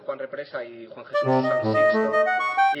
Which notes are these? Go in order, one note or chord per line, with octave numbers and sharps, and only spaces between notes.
D5
C3
D#5
A2
D#5
A3
D#5
F#5
C#6
G5